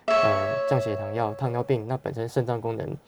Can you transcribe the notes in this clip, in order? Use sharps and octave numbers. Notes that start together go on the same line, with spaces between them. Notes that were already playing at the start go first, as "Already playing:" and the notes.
C#5 E5